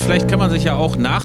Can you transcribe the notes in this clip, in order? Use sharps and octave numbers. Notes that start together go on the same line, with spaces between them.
B1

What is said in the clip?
vielleicht kann man sich ja auch nach